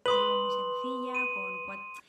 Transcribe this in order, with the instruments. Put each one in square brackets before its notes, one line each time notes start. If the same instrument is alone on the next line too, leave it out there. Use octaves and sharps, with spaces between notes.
[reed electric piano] B4 [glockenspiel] C6 D#6 F#7
[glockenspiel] D#7